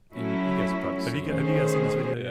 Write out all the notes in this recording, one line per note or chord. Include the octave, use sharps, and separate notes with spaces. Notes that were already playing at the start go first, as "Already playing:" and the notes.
F#3 A3 C#4 E4
D#3 A3 C#4 G#4 C5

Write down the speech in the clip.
In you guys have probably Have seen. you, gu- it. have you guys seen this video Yeah.